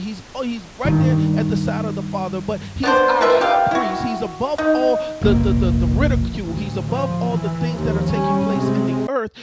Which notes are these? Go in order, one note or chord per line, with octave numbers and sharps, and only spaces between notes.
G2 D#3
B3 D4 C5
A#3 F4 B4 E5
G4 F5
E4 F#4
D#4
F1 A#1 A#3
A1 D2
F3
E3
D#2 F3
G3 C#4
C3 G#3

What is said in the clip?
He's oh, he's right there at the side of the Father, but he's our high priest. He's above all the the the, the ridicule. He's above all the things that are taking place in the earth.